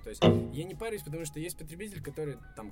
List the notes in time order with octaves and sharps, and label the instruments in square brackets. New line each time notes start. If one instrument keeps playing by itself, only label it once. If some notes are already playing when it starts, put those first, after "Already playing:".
[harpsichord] D#2 G#2 F3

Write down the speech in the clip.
То есть я не парюсь, потому что есть потребитель, который там